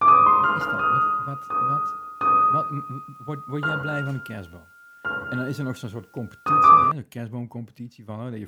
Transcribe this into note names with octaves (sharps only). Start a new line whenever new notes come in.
D6
D#6
C6
F6
F6
D#6
D#6
D#6
F6
F6
D#6
D6